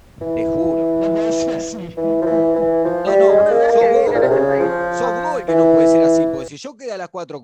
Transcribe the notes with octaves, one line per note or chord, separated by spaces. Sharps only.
E3
E3
F3
E3
E3
F3
G3
G#3
A#3
A#3
G#2
A#2
C3
C#3
F3
E3